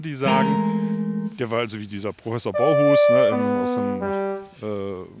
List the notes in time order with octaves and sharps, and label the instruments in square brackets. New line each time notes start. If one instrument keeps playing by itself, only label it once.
[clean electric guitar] E3 G#3 A3 A#4 A#5
[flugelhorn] D5
B3
G3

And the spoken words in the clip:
die sagen, der war also wie dieser Professor Bauhus ne, aus dem äh,